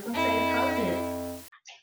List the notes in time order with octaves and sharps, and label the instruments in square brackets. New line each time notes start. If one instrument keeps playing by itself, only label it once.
[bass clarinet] F2 [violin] E4